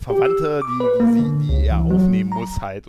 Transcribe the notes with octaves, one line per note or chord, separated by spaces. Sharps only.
G4
E6
D6
B4
A#3
D3
C#2
E3
F#3
A#5